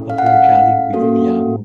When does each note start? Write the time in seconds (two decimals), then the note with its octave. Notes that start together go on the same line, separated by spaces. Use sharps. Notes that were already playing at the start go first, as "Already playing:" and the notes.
Already playing: C#4 E4 A4
0.10 F5
0.18 F#5
0.26 F5
0.93 A#3 C#4 F#4 A4